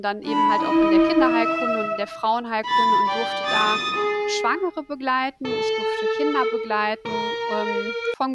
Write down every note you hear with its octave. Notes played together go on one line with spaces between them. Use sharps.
D4 B5
E4 D#5
E5
B5 A6
D5 G5
D#6 A6
G#4
A4
A#4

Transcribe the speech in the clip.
dann eben halt auch in der Kinderheilkunde und der Frauenheilkunde und durfte da Schwangere begleiten, ich durfte Kinder begleiten, ähm, von